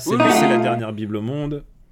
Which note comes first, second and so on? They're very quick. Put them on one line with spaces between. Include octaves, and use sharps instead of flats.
D#4 A3 F#4 F4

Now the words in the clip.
C'est, Oui, oui. c'est la dernière Bible au monde.